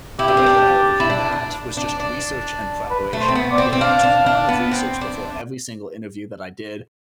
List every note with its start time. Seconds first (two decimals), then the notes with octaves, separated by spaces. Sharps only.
0.19 E4 G4
0.28 D4
0.37 C4
0.46 D4
1.00 E4
1.10 D4
1.32 D4
1.77 D4
2.00 D4
2.90 B4
3.13 A3
3.21 C5
3.28 C4
3.35 B3
3.51 D5
3.58 C4
3.73 C4
3.81 D4 F5
4.03 D4
4.26 D4
4.49 B3
4.71 C4
5.01 D4